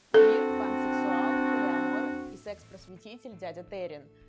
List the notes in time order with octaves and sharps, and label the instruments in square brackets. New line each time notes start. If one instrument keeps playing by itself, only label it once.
[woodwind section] C4 D4 F#4 [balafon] A4